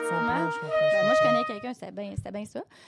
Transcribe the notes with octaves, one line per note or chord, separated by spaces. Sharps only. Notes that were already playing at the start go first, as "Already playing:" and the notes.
Already playing: A#3 D#4 A#4
D#5